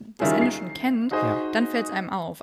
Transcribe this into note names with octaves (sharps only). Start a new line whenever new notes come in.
D#3 G3 C#4 E4 F4 G#4
C7
D#4 F#4 G#4 C5 D#5